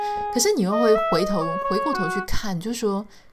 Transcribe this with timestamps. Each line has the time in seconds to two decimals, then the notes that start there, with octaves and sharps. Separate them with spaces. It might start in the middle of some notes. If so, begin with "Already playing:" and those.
Already playing: G#4
0.72 D#5
0.95 E5
1.18 D#5
1.41 C#5
1.64 C#5
1.94 F#4